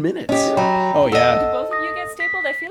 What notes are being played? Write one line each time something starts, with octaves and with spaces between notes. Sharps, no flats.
C#4 G4 D#5
F#3 G5 A#5 B5
A4 D#5 F#5 E6
D#6 A#6
B6